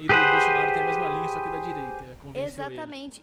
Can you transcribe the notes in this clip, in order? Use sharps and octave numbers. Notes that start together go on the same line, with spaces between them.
G4 G#4 B4 C5 F#5